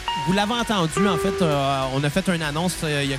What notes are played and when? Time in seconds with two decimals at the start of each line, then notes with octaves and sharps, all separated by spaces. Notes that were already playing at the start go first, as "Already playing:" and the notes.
0.08 A#5
0.97 G4